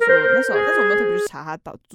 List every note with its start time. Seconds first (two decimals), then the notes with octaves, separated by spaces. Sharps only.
0.01 A#4
0.09 C5
0.53 G#4